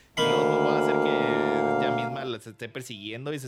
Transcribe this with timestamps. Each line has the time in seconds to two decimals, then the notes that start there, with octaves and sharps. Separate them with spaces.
0.17 D2 D#3 A#3 F5 B5 C6